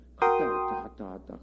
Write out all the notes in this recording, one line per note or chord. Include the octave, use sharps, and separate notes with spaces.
F#4 A#4 G5 C6 D#6